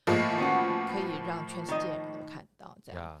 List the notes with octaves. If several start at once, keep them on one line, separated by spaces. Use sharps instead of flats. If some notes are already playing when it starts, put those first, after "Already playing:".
A2 F3 G#3 A#3
B3 C#4 F#4
D#3 D#5